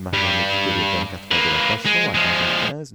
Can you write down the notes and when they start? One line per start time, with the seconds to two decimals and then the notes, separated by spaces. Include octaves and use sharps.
0.13 G2 G3
1.31 A#3 B4
1.86 G#3
2.14 F3 G#3